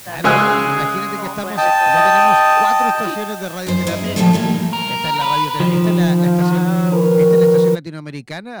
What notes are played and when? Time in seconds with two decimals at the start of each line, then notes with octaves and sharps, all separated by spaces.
0.24 C#3 G#3 G#4 G#5 E6 F#6
1.57 D#5 G5 A5
3.67 F#2 C5
3.87 E4 D#5
4.16 A#2 D3 D#3 F3 G3 A3
4.33 E3 G3 A#3
4.73 A#4
5.21 B4
5.60 D#3 F3
6.91 A#4 B4 C#5